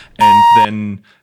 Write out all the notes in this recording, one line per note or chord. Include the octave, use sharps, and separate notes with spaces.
A#5